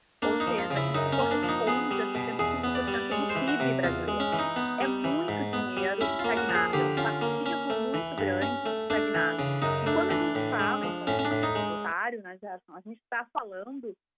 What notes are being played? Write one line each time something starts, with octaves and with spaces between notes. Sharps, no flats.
A#3 D4
D#4
F3
F4
C#3
E4
F#2 D#4
C#4
A#3
D4
F3
D#4
B3 G#4
G3
B2
E2 G#4
B3
D5
G3
D5
G#3 C#5
C5
E3
F#4
C3
E2 F4
G#3
C#4
E3
D#4
B3
G3
E3
G#2
B3
G3
C#4 E4
F4
A#3
F#4
F3
G#4
D3 G4
C#4 F4
A#3
C#4
A3
E3
G2
C#4
A3
A3 D4
E3
C#3
F#2 D#4
A3 D4
E3 D4
A2
G#3
F3
A2 C#4
C#4
D4
A2
D#4
G#3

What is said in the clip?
Ou seja, isso corresponde a 75% do PIB brasileiro. É muito dinheiro estagnado, é um passivo muito grande estagnado. E quando a gente fala em passivo tributário, né, Gerson, a gente está falando